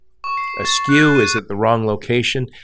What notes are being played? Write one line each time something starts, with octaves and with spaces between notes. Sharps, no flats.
C#6
C7
A6
F#6
D#7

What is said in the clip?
askew? Is it the wrong location?